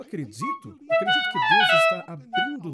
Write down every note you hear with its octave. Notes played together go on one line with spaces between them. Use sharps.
C#6
E5
F#5
B5
A5
G#5
F#5
E5
F#5